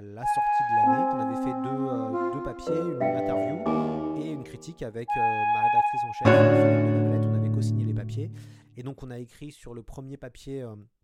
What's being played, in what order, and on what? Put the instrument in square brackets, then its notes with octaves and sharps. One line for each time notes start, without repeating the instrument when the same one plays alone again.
[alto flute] G#5
C4
F4
[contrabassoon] F2 [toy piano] B4
[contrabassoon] G2 [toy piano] E5 F5 G5
[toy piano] C5
[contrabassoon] D#2 [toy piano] G#4 G#5 D6
[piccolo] G#5
[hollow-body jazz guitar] A2 D3 C#4 D4 F#4